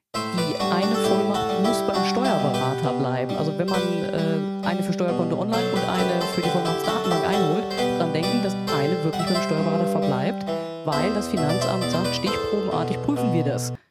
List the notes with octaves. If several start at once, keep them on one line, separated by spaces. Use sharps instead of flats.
A2 C5 E5
B4 D5
G3 D4 F#4
D4 F#4
A4
A2 E4 G4
F#4 A4
G3
E4 G4
G3 D4 F#4
E4 G4
B2
G4 B4
B2
G3
C5
G3 G4 B4
G3
G3
B2
F#3 A4 C5
G4 B4
A4
F#2 G4 B4
A4 C5
C5
D3 G4 B4
E4 G4
G4
F#2 F#4 A4
A4
E4 G4
G3 F#4 A4
C5
B2 G4 B4
G3 B4 D5
G3 A4 C5
G3 F#5
E5
D5
C5 E5
G2
G3
E3
E2 C5 E5
B2 E5
D5
C5 E5
E2 D5
C5
B4 D5
E2 A4 C5
B2
B2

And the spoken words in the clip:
die eine Vollmacht muss beim Steuerberater bleiben. Also wenn man äh, eine für Steuerkonto online und eine für die Vollmachtsdatenbank einholt, dran denken, dass eine wirklich beim Steuerberater verbleibt, weil das Finanzamt sagt, stichprobenartig prüfen wir das,